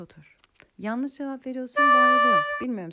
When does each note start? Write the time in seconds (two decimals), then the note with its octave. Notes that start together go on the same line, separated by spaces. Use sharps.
1.76 D5